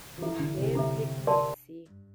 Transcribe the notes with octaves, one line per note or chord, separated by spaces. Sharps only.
F3
E3 E4 A4 E5
D3
C3
D3 E4 A4 E5
A#4 D5 A5 C6